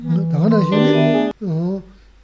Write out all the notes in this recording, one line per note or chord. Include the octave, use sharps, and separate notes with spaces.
E3
B4 C6
D#3 D4 F#4 G4 B4
D#3 B3 E5
A3 G#4